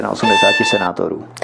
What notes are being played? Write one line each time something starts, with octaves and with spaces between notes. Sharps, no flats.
A5